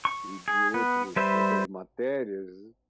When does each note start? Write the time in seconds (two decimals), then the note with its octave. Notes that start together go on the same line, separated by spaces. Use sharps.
0.05 C#6
0.48 G#4
0.74 B3
1.16 G3 B4 C5 E5